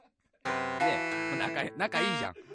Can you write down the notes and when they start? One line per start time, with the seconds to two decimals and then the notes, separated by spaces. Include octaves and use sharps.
0.45 F#2 C3 B4
0.80 E3 F#4 F5 A5
1.11 A2
1.95 A#3